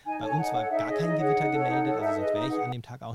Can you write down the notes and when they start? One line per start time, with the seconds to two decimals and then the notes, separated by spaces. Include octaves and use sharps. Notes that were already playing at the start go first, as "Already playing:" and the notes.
0.05 D#4 G#5
0.20 A4 C#5 A5
0.29 G#5
0.37 D#4 F#5
0.54 A4 C#5 F#5
0.69 D#4 E5
0.86 G#4 C#5 D#5
1.02 D#4 D#5
1.18 G#4 C#5 F#5
1.35 D#4
1.51 A4 C#5
1.67 D#4
1.83 A4 C#5
2.00 D#4 E5
2.17 G#4 B4 D#5
2.33 D#4
2.49 G#4 B4 F#5